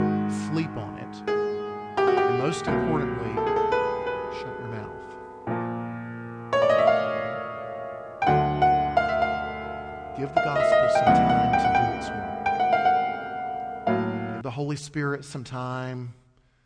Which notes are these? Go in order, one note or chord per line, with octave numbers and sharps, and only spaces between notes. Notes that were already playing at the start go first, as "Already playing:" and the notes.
Already playing: G#2 D#3 G#3 F#4
G#4
G4
F#4
G4
C2 B2 F#3 A#3
A4
G#4
A4
B4
B4
A#2 F3 A#3
C#5
D5
D#5
E5
F5
G5
D2 D3 F#3 A3 F#5
F#5
F5
E5
F5
F5
D#5
E5
D#5
E5
G5
C#2 C3 E3 G3 A#3 F#5
F#5
G5
F#5
G5
G5
F#5
F5
F#5
A2 F#3 A#3 F5